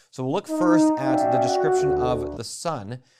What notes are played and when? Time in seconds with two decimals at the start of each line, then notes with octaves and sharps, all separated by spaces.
0.49 D#4
1.05 C#4 F#4 D5 E5 F5 G5
1.46 F#4
1.78 D2